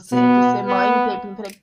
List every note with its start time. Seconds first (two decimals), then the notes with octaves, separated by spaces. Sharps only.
0.12 B2 B3
0.67 B3